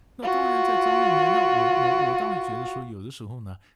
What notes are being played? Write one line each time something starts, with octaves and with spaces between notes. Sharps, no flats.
F4 F#4